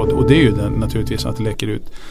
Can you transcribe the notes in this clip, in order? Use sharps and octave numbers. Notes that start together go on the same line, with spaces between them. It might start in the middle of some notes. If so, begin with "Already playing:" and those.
Already playing: C#2 B2 A3 D4 A4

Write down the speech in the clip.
Och det är ju den, naturligtvis att det läcker ut.